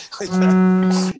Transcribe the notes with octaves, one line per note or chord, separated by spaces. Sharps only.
F#3